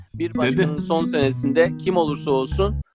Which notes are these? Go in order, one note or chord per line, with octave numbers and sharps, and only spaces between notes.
A2
B3
E3
F#3
B3
B2
B3
D#3
A3
D#3
D#3
C#2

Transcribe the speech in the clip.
Bir başkanın dedi. son senesinde kim olursa olsun